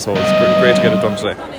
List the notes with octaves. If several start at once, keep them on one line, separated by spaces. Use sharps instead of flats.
B1 G2 D#5